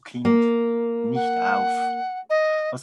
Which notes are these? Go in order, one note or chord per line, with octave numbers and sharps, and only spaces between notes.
A#3
F#5
D#5